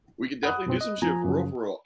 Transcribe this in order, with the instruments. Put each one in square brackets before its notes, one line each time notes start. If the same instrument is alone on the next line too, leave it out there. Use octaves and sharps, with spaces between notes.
[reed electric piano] F#5 [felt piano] B5 D#6 F#6
[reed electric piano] F#2 B2 C4
D#5
[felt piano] F3 [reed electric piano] G#5 A#5
[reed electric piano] F#2 C#3